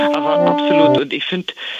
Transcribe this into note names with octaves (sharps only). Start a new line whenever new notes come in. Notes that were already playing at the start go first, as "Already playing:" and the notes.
Already playing: D4
F3 C4
C3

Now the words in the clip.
Aber absolut. Und ich finde,